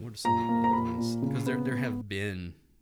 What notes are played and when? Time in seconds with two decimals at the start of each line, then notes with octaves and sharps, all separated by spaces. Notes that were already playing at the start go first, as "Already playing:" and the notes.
0.24 A#2 A#5
0.49 A#3
0.64 A#5
0.73 A#2 B5
0.98 A#2
1.22 C#3
1.46 B3
1.71 B3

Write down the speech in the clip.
What are some of the other ones? Because there there have been